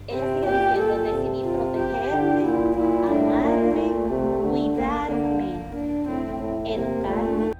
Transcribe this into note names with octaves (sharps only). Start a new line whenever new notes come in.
C3 C4
A#2 G4
A#2 A4
C3
F4
G4
D3
A#2 E4
A#2 E4
A2 D4
A#2 A#3
A#2 A3
C3
D3
A#3
D3 A#3
D4
A2 C4
A2
C3 A#3
A#2 A3